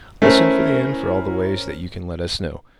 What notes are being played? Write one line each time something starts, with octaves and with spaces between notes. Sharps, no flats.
A3 C#4 E4 A#4 C5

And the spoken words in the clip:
Listen for the end for all the ways that you can let us know